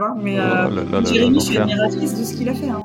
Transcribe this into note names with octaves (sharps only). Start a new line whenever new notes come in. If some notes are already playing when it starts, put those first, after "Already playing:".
B2 G3 C4 E4
G4
F#4
F#2 D3 A3 G4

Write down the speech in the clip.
Hein. Mais euh, oh là là Jérémy, je suis admiratrice de ce qu'il a fait. Hein.